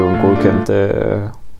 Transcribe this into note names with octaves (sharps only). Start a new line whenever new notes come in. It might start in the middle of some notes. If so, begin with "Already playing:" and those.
Already playing: F4
A2
A3 D4